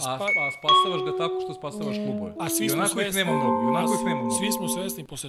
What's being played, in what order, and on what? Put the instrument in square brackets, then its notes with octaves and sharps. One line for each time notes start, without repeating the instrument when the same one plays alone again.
[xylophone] C#7
[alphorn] F#4 [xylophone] C#6
[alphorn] G#3
E4
[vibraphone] A#3 G4 C5 A5 C6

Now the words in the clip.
spa, a spasavaš ga tako što spasavaš klubove. A svi I onako ih svesni, nema mnogo. I onako a ih nema mnogo. Svi smo svesni posle